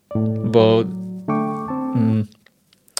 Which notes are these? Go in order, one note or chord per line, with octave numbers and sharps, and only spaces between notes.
A2 D5
F#3
D3 A3 D4 G5 C#6 D6
C4 A5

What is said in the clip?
Bo mm,